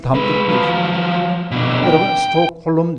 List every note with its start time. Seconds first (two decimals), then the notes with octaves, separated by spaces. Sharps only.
0.15 G#3 B4
0.49 F3 F#3
1.51 B2 D4
1.84 G5